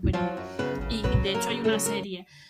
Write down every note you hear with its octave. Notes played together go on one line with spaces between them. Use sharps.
F3 F#3 F4
F#2
C#3 B3 B4
C#3
F#3 B3 B4
F#3
A#3 A#4
C#3
A3 A4
F#3
A#4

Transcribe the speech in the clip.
pero. Y de hecho, hay una serie.